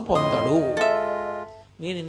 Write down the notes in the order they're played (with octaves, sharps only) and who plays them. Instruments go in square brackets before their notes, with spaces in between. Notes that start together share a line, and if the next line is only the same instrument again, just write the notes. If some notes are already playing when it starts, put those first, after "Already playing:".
[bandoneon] F2 A2 C6 [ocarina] D#5 [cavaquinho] D#6
[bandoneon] E2 D#3
[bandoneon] G#3 F4 [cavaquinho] A4 E5